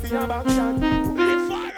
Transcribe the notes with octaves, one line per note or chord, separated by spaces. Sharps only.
A#3
C4
D#4
F4